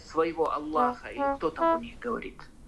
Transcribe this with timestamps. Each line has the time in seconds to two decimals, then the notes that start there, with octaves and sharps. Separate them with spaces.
0.77 B3
1.19 C#4
1.61 E4